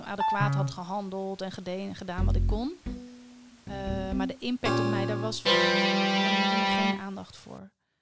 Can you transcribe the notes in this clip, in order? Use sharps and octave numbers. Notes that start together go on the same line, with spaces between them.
A5
C#3
F1
D4
B3
C2
D1
C4
A#2 C#4 G4
E3 F3 G3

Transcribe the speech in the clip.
adequaat had gehandeld en gedaan, wat ik kon. Uh, maar de impact op mij, daar was, kan ik me herinneren, geen aandacht voor.